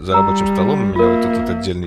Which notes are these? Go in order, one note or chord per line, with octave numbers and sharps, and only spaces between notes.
G3 A#5 E6
A#3 F4 A#4 E5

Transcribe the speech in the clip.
за рабочим столом, у меня вот тут вот отдельно